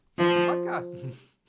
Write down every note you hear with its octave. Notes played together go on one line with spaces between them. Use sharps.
F3